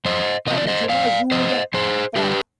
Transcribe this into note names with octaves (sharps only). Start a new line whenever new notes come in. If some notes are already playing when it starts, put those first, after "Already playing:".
F2 C5 D#5
C3 F3 D#5
D5
C5 D#5
F2 D5 F5
C3 F3 C5 D#5
F2 G#4 C5
D3 G3 G4 B4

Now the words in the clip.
Para pedir uma ajuda, para